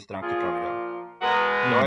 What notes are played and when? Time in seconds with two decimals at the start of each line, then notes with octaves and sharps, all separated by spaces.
0.21 A#2 F3 A#3 F4 G#4
1.22 B2 G#3 B3 F#4 A#4